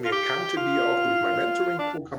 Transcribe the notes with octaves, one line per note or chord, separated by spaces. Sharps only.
F4
G4
F4
D4